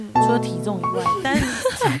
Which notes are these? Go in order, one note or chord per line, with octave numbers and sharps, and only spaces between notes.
B2 A3 A5
C#6
C#6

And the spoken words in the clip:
除了体重以外， 但是。